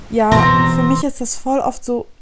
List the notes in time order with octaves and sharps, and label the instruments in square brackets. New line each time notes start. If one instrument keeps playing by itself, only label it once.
[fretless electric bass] B2 E3 B3 [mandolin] C4 A#5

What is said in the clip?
Ja, für mich ist das voll oft so,